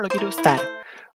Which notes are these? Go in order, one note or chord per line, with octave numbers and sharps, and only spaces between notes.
C5
E3 A#4
E4
A3 C5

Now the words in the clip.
lo quiero usar.